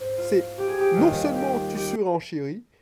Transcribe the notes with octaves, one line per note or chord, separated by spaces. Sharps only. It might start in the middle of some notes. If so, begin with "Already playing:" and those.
Already playing: G#2 C5
F4
G4
G#4
G4
D#2 D#3 G3 F4
G4
G4